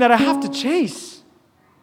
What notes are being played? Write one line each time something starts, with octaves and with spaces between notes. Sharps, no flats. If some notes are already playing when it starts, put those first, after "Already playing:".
C#4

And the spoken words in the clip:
that I have to chase.